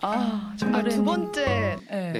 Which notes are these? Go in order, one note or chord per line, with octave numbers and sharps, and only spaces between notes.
G#3 D#5 G#5
G#3 A3 C4 D#4 G#4
G2 E4 C#5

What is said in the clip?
아 정말 두 번째 네.